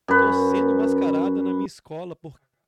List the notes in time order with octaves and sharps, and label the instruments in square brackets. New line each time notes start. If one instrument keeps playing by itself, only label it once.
[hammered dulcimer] F#2 B4